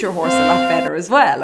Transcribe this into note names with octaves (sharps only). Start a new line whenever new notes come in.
C4 F5